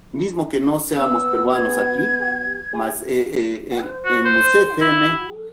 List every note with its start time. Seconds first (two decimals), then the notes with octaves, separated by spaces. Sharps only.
0.97 B3 E6
1.55 G#6
4.05 F#4
4.25 C5
4.81 E4